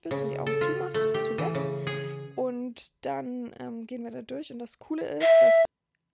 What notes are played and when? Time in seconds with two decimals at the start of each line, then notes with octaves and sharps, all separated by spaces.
0.11 C#3
0.46 A4
0.61 F4
0.94 A3
1.14 G4
1.38 E3
1.55 C#3
1.87 G#4
5.21 E5